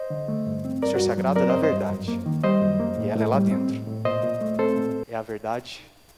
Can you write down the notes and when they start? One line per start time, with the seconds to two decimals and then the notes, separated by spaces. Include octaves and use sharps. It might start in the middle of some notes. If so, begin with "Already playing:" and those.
Already playing: C5 D#5
0.10 D3
0.28 A3
0.46 G2
0.65 C4
0.82 G2 A#4 D5
0.95 G2 F#4
1.18 F#3
1.36 C4 A#4 D5
1.50 G2 C5 D#5
1.63 C5 D#5
1.72 G2
1.90 F#2
2.08 A#3
2.26 D#3
2.44 G3 C5 D#5
2.62 F#2
2.79 A#3
2.97 A2
3.16 A2
3.34 G3
3.51 C4
3.69 A2
3.87 A2
4.05 A#2 C5 D#5
4.23 A#2
4.41 A3
4.59 C4 A4 C5
4.77 A#2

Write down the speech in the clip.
O Senhor se agrada da verdade, e ela é lá dentro. É a verdade